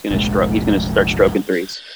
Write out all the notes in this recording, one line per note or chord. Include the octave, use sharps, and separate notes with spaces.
F1 A#1 G#3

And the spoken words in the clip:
going to stroke. He's going to start stroking threes.